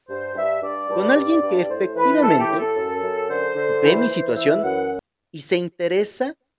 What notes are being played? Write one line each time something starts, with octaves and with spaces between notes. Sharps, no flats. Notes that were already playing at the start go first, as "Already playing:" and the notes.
G2 C5
G2 E5
G2 D5
G2
G2
G2
A2 C5
E3 B4
E3 A4
G4
A2
A4
F#2
F#2
D3 C5
D3
E3
E3
E3 E5
F#2 F#5